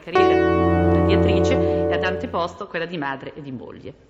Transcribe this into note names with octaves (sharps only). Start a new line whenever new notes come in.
F2 D3 E4 F#4